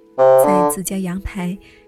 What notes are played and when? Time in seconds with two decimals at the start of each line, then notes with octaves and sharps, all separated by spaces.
0.18 C3
0.44 D3